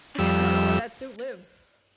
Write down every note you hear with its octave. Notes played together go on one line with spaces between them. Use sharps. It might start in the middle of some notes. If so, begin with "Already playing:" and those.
F2 G3 E6